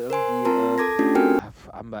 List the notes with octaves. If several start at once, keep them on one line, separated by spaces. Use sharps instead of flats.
A#4 C5 G#5 C6
C4 F4 A#4 A5 A#5 C6
A4 A5 D6 G#6 A#6
A3 C#4 D4 F4 G4 A4
C4 F#4 A#4 G5 G#5 F6